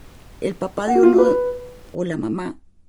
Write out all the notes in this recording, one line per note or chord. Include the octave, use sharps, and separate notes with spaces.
F#5
F#4
F4
F#4
B4